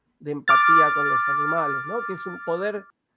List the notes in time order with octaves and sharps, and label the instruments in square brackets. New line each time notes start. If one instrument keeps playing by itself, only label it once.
[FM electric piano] D6 F6 A6